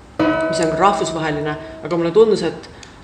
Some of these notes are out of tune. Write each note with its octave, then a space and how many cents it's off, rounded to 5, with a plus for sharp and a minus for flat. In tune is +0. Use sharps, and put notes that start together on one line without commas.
E4 -45 B4 +30 D5 +0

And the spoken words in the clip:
mis on küll rahvusvaheline, aga mulle tundus, et